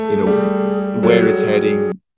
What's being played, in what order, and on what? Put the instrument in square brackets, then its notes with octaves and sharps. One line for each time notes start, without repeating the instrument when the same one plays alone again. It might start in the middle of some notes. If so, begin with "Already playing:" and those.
Already playing: [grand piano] A3
[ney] G#4
[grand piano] G3 [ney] G#4
[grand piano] F#3 [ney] A4
[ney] G#4
A4
G#4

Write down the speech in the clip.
You know, where it's heading.